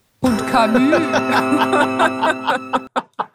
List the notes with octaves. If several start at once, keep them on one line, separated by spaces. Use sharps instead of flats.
A2 C3 E6